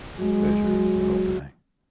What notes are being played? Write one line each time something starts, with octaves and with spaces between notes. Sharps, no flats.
F#3 G#3
F#3